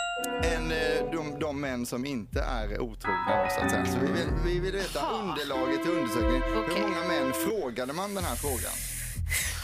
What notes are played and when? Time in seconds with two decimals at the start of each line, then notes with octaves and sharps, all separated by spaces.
0.17 F3 B3 C#4 B4
0.73 D3 G#3 B3
3.04 A#5 B5 D#6 E6 G#6 B6
3.27 C#5 F#5 A5 D#6 G#6
3.44 A#6 B6 D#7
3.61 B1 F#2 G4 D#6 A6
4.27 D#3
5.53 E4 C5